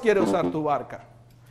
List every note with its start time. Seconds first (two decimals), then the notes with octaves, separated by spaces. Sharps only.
0.20 A2
0.26 G2
0.43 F2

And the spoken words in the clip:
quiere usar tu barca.